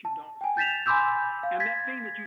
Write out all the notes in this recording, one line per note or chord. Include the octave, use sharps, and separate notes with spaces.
A5
G5 G#5
G6 A6 B6 E7 F7
G#5 B5 C6 D6 E6 G6
F5
G#6 A6 B6